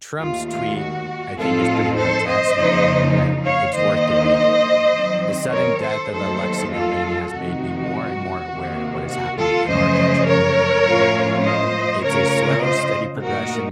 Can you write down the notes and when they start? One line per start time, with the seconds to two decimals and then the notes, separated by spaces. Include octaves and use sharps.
0.18 D#2 D#3 A3 F4
0.48 F4
0.78 F#4
1.37 A2 F3 C4 D#4 F4 A4
1.96 A4 C5
2.25 C5 D#5
2.56 F2 C#3 F3 A#3 D#4
3.44 C#5 F5
3.74 D#3 A#3 D#4 C5 D#5
4.92 D#3 F#3 C4
5.51 A#4 C#5
5.81 A4 C5
6.10 D#2 D#3 F#3 A3 D#4 A4 C5
6.70 F4 A4
7.29 F2 C3 D#3 A3 D#4 F#4
8.48 C3 D#3 A#3
9.07 F#4
9.36 F4 A4
9.66 F#2 C#3 F3 A3 C#4 C5 D#5
10.25 A#4 C#5
10.84 A2 F3 A3 C#4 F4
11.43 C5 D#5
12.03 C#3 A3 C#4 F4 A#4 C#5
12.62 C5 D#5
13.21 A#2 A3 D#4 F#4 A#4